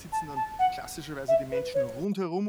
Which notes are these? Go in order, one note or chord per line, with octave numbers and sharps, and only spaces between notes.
A5
A5
F#5
E5
B4
C#5